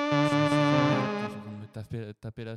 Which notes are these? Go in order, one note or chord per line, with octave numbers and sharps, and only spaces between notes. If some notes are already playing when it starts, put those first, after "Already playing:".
Already playing: D4
D3
D3
D3
C3
G#3